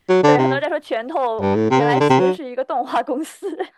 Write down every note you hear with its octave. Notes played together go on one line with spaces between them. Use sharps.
F#3
D3
C3
G2
A2
C3
D3
C3
D3
C3
F#3